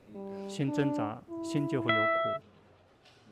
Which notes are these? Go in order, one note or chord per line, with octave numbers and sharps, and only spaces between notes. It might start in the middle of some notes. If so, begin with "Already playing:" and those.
G3
D4
E4
E5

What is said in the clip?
心挣扎，心就会有苦，